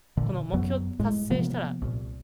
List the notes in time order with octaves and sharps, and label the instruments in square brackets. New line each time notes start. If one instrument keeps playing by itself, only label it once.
[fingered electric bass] A#2 D3
F#2 F#3 B3
A2 G#3
C3 F3 A#3 B3
C2 A#2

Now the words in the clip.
この目標を達成したら、